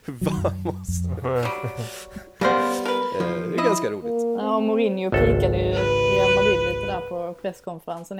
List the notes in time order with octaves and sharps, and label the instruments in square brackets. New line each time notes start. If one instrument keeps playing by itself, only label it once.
[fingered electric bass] D#3 F3 F#3
F#2
F2
[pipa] F#3 G3
[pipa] C#3 A#4 C5 [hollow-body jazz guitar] G3 B3
[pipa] A#4 B4
[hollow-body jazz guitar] F3
[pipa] E4 D#5
[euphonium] A#3
C4
[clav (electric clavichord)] G#1 C#2 A4
[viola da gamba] B4